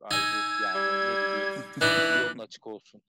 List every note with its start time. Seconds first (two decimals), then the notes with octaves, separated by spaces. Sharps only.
0.11 D#4 G#5 E6 G#6
0.75 G3
1.81 E3 D4 D#4 F#6